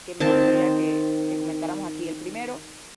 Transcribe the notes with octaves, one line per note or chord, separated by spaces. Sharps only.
D#3 C4 A5